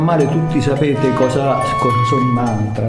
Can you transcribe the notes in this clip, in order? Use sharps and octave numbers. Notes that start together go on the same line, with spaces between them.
B3
D#4
C#6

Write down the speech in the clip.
male tutti sapete cosa, cosa sono i mantra,